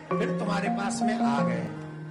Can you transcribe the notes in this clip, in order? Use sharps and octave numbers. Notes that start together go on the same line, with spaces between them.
F3 F#4
F3
F3
A#3
A#3
A#3
A#3
F3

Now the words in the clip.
फिर तुम्हारे पास में आ गए।